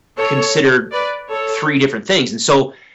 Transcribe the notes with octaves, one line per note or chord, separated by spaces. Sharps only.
A4 C#5
B4 D5
A4 C#5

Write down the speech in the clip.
considered three different things, and so